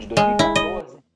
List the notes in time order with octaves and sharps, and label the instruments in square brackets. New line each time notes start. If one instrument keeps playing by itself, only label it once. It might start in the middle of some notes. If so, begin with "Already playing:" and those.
[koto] G#3
E4
D#5